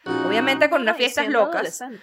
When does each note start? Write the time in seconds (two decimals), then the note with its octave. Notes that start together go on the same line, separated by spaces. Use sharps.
0.06 A#1 B2 C#4 D#4 F4 F#4
0.73 F4